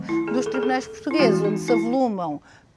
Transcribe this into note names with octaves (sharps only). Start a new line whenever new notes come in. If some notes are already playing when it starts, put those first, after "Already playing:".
Already playing: D#3 F#3 A3 C4
E4
G#4
A4
G#4
A4
E4
E3 G#3 C4 F#4
D#4
E4